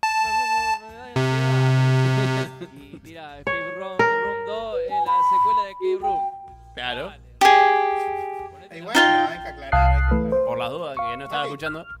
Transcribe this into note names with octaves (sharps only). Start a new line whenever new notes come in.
A5
C3
C#5
A#4
B4
G#5
B5
F#4
G5
G4 G#4
D#4 F4 G5
C2 F5 A5 D#6 F#6 C7
E3 A3 B4
C5
F5 C#6
F6